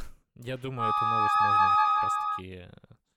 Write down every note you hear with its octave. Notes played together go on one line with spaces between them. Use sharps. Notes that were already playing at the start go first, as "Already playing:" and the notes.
G#5 D6 D#6 G#6